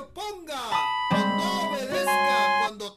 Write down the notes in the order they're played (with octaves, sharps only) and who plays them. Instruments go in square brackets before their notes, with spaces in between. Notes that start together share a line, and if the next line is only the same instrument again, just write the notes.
[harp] A5 D#6 [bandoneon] B5
[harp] G3 G#3 C4
F#4 C#5
[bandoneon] G#5 C6